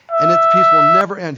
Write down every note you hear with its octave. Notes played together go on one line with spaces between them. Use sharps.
E5